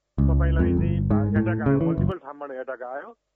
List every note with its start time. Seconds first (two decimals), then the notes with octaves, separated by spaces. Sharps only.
0.18 C#2
0.59 F2
0.77 G1
1.11 G#2
1.36 A2
1.66 C#3
1.81 E3
1.98 F#1